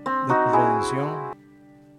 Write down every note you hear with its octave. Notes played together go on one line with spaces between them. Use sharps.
C4
D#4 F#4
E4 G#4